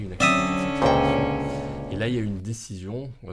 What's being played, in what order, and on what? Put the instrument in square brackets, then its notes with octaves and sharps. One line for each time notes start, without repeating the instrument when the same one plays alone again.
[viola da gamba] D3 C#4 [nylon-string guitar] F#3 C4 [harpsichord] D5 E5 D#6
[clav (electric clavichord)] C#2 A#2 [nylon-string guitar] C5 G5